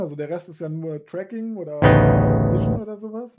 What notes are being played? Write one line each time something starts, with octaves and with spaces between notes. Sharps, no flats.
A1 D2 C#3 B3 D#4 G5